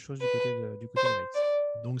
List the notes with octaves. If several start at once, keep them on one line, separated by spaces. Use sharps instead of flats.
B4
C5
D5